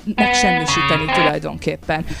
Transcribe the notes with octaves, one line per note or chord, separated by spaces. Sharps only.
B3
C#3
D3 C4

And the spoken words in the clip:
megsemmisíteni tulajdonképpen.